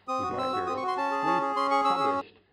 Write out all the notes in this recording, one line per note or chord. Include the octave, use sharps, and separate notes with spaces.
C4 D#6
F#4
C4 E6
F#4
C4 D#6
C#6
F#4
C6
C#4 A5
G#4
C#4
G#4
C#4 C6
G#4 C#6
C#4 E6
G#4